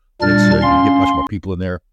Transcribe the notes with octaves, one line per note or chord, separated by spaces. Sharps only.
A#2 G3 D4 F6 A6
C#4 F5 C6